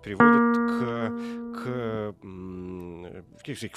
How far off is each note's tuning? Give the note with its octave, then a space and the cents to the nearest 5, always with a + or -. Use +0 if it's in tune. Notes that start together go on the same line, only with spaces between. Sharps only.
A#3 +15